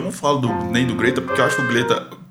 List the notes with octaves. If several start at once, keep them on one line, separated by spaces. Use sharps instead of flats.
F2 F3 A5
C4
G#4 C5 C#5 D6
A#4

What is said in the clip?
não falo do- nem do Greta, porque eu acho o Greta